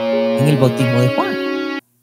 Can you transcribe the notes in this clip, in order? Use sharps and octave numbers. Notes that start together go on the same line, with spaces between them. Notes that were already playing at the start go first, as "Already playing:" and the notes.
Already playing: A#2 C#5
G#4
G#4
D#5
C#4 C#5
D#4
F#4
D#4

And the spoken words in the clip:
en el bautismo de Juan.